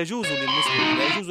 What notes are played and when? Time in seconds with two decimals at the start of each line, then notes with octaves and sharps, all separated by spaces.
0.24 C#5
0.48 B5 C6
0.66 G4 C6
0.79 D#4 F#4
0.99 E4 F4